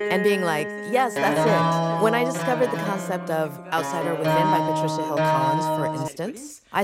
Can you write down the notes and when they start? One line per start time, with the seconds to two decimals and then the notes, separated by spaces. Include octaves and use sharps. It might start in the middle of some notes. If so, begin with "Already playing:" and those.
Already playing: G#3
1.16 C#3
1.26 D3
1.36 D#3
1.46 E3
2.34 F3
2.39 E3
2.51 D#3
2.62 C#3
2.74 E3
2.86 F3
3.77 C#3
4.01 D3
4.24 D#3
5.17 D#3